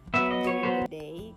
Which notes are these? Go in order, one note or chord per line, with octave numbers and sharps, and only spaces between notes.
F#3 B3 E5
D#5
C#5
F#3 B3 C5